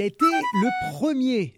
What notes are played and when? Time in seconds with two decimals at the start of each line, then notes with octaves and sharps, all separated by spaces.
0.21 E6
0.32 G5
0.43 B5
0.53 B5
0.64 F#5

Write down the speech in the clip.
a été le premier